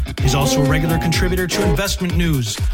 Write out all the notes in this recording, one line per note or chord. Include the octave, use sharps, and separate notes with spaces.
A#2 G4
C4
A#2
D#3 E3 G#3